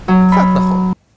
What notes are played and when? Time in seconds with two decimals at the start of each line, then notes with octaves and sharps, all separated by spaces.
0.08 F#3
0.32 B5